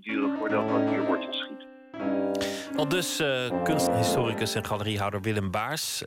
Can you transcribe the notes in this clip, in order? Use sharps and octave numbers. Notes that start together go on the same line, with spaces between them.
C#4
D4
D#4
A2 D4 E4
D4
C#4 D#4
D4 E4
D#4
C4 D4
E4
G2 C#4 D#4
C#4
C4 D4
F2 C4 D4
A#3 C4
C4
A3 B3
A3
G#3 A#3
G3 A3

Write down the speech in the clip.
duren voordat dat hier wortel schiet. Al dus uh, kunsthistoricus en galeriehouder Willem Baars.